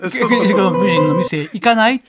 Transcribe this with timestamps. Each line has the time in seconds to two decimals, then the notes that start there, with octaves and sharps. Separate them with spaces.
0.23 C6
0.31 F#3 B4 B5
0.53 B3 C5 C6
0.74 C#3 B4 B5
0.90 B5
0.96 C#3 C5 C6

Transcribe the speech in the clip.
そうそう結局美人の店行かない？